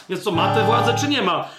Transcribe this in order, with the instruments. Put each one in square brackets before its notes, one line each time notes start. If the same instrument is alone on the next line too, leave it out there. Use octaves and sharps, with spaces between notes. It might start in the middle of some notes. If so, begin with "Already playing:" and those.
[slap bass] A2 D3 F#3 [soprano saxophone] D4 [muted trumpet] G#4 [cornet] G5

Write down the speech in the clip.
Więc co, ma tę władzę czy nie ma?